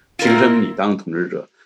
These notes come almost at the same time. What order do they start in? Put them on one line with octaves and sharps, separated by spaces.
F4 A#4 C4 A#3 E4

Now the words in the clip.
凭什么你当统治者？